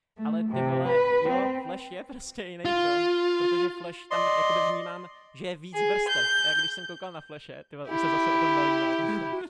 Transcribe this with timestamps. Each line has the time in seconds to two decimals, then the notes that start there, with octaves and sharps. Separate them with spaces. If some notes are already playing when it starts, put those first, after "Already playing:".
0.18 A3
0.49 C3
0.88 B4
1.28 C4
2.65 F4
4.11 D5 D#5 C6
5.74 G#4
6.09 G6
7.88 E4 G4